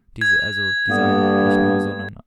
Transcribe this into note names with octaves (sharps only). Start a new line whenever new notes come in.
G#6
G2 D3 A#3 B3